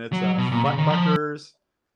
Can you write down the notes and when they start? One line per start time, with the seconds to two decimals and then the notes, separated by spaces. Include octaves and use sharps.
0.12 F#3
0.38 B2
0.52 A#2
0.65 C#3
0.78 D#3
0.90 F3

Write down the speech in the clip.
it's a Futtbuckers.